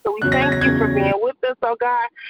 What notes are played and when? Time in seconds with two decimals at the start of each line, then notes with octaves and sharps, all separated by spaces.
0.22 E2 C#3 F#3 C#4 F#6
0.32 A#6
0.42 G#6
0.52 A#6
0.61 E2 C#3 F#3 C#4 G#6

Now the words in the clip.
So we thank you for being with us, oh God.